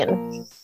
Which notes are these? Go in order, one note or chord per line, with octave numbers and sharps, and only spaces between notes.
A#2 F3 A#3 A#4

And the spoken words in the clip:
and